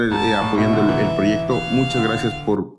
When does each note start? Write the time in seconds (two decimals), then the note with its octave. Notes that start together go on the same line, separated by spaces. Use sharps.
0.11 G#2 A5
0.27 G#2
0.42 A2
0.57 B2 E5
0.73 D3
0.89 E3
1.51 F5
1.97 D3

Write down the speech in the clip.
eh, apoyando el, proyecto. Muchas gracias por